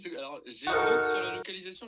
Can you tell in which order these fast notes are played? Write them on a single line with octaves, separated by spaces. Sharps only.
F#4 D#4 A#4 A4